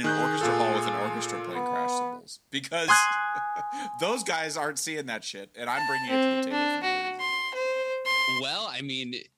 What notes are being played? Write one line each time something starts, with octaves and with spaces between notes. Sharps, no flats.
D#3 G#4 F#6 G6
A#2 F4 A4
B3
G#5 C6 D#6 F#6 G#6
A5
C4
D4
F#4
C6
C5
C6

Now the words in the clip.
an orchestra hall with an orchestra playing crash cymbals because those guys aren't seeing that shit and I'm bringing it to the table for no reason. Well, I mean,